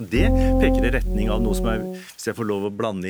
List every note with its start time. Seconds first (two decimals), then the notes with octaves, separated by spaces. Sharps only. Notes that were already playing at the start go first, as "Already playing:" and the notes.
0.16 F1 C4
1.04 F#3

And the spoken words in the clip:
Og Det peker i retning av noe som er, hvis jeg får lov å blande